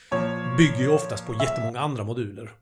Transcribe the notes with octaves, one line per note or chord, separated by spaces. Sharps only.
A#2 F3 C#5
E5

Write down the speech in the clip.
bygger ju oftast på jättemånga andra moduler.